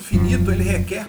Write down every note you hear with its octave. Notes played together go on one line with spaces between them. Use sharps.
E1 F#2 F3